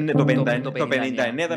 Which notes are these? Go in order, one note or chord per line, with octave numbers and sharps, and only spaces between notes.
D3 C4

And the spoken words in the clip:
Ναι, το 59, το 59, ήταν ναι.